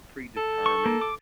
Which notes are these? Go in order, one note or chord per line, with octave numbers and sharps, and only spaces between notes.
A4
C#6
A#3
D6